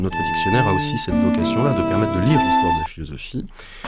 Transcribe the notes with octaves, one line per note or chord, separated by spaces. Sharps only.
E2 A5
D3
E3 A#3 C4 D4
C2 E4
C4 A5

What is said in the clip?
Notre dictionnaire a aussi cette vocation-là, de permettre de lire l'histoire de la philosophie